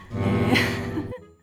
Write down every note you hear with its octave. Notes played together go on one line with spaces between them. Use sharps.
E2 G2 A#2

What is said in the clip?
えー。